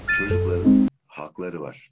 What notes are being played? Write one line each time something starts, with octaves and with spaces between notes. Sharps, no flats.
F6 A6 D#7
F#2 A4
G#3 C4 D#4